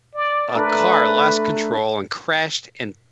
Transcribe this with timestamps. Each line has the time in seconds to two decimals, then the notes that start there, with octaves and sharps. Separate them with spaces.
0.14 D5
0.54 A3 D4 A#4 B4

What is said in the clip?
a car lost control and crashed and